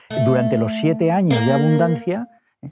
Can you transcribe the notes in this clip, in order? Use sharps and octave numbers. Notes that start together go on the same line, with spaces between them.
A3
A#3